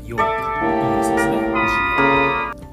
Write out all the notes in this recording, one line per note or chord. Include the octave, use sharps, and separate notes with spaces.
A4 D5 E5
A2 A#3 G4
A#4
F4 B5 D#6
C#3 A#3 A4